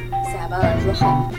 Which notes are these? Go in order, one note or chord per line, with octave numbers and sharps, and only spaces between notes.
G5
E2 A2 E5
B2 D3 G5 B5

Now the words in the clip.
下班了之后，